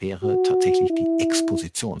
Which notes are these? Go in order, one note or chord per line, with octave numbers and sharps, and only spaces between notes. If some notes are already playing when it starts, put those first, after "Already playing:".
F#4
E4